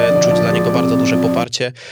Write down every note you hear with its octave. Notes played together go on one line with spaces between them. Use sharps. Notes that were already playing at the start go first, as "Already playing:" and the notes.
Already playing: F3 D5 D#5
D3
F3
G#3
C3
C3
F3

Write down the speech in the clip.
czuć dla niego bardzo duże poparcie,